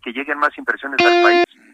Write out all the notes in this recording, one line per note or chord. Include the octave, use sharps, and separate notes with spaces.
F4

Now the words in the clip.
que lleguen más inversiones al país.